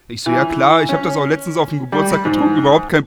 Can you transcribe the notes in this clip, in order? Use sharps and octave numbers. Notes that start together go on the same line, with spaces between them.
E3
C#4
G3
G#2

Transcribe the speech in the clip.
Ich so, ja klar, ich habe das auch letztens auf dem Geburtstag getrunken, überhaupt kein